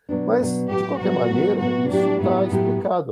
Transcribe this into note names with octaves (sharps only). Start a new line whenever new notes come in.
B2 F#3 B3 D4
B2 F#3 B3 D4
A2 F#3 B3 G4
A2 F#3 B3 F#4
A2 F#3 B3
A2 F#3 B3 F#4
A2 F#3 A3 D4 E4 G4
A2 F#3 A3 B3 E4 G4
A2 F#3 A3 E4 G4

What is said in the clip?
Mas, de qualquer maneira, isso está explicado